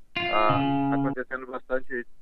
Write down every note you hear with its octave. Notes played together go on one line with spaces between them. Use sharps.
F4
C#3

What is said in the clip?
a acontecendo bastante